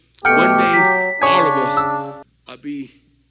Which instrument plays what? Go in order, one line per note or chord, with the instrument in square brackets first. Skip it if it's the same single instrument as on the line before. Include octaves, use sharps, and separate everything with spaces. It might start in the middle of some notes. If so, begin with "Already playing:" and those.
[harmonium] B2 A3 [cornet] G4 [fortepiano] G5 [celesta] F6 C#7
[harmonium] F#3 [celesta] B6
[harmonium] C#3 [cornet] D4 [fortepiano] C#5 G#5
[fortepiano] E6